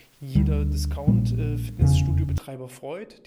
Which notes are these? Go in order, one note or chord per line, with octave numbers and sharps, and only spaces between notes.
D2 D3 G3
A#1 A#2 G3 B3
F1 E2 C#3